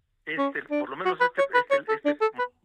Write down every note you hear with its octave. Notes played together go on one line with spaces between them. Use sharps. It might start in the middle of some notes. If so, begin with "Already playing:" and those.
C#4
D4
F#4
B4
C#5
B4
C#5
A4
D4
A4
B4